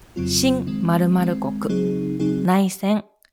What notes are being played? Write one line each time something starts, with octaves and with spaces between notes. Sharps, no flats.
F2 C#3 F#3 C4 F4
D#3 G#3 C4
D#3 G#3 C4
C#3 F#3 C4 D#4 G#4
C#3 F#3 C4 D#4 G#4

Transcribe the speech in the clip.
新〇〇国、内戦、